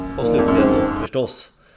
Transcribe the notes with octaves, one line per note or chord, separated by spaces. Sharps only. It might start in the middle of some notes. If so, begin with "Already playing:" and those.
Already playing: F#2
A#2 F3 A#3 D#4 A#4
F2
F#2
G#2 D#3 F#3 C4 F#4 C5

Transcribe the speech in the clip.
Och slutligen då förstås